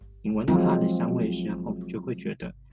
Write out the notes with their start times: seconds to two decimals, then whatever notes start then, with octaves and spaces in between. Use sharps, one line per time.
0.48 F3 F#3 G#3 C4 F4